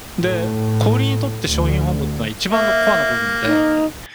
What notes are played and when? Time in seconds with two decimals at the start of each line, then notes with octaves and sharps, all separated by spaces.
0.16 A2
1.46 D2
2.51 A#3 E5
3.46 D#4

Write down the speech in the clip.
で小売りにとって商品本部ってのは一番のコアな部分で、